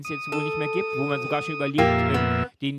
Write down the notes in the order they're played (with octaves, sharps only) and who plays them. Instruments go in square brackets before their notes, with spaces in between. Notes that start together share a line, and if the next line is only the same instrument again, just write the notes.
[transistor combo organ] D#6
[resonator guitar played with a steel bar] A4
[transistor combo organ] F2 A#2 E5 [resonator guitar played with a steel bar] A#3 G4
[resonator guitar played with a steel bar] B3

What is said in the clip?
es jetzt wohl nicht mehr gibt, wo man oh. sogar schon überlegt, ähm, den,